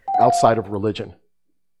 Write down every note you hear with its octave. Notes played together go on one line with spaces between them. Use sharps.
G5
F#5
F5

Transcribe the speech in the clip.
outside of religion.